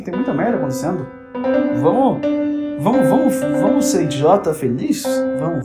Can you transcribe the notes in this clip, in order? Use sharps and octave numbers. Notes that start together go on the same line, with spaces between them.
B3
C4
B3
C4
D4
D4
C4
D4
C4
D4
C4